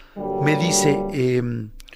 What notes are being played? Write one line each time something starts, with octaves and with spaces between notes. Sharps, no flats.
G2 A#2 D3 F#3 G3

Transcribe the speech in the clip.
me dice, eh,